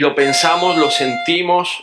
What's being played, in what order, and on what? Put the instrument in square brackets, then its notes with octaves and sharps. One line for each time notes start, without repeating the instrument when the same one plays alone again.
[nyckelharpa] F5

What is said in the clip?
lo pensamos, lo sentimos,